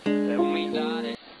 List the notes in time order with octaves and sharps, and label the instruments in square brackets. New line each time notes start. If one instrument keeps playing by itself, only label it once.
[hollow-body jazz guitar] G#3 [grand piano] D4
[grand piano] F4
A#3